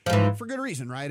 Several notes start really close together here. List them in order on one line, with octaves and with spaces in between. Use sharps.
F3 G#2 E3